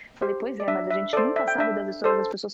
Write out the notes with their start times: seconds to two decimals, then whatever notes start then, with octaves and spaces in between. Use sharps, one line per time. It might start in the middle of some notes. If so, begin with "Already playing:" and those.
0.22 G4 C5
0.60 D5
0.68 D4 E5
0.91 E5
1.13 A4 C5 D5
1.36 E5
1.48 G5
1.58 D4 E5
2.04 A4 C5